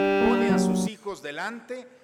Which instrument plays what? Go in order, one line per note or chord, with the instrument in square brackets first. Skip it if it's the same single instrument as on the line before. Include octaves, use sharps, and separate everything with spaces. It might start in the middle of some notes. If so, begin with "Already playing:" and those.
Already playing: [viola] G3 [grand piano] D4
[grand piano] A#3
F#3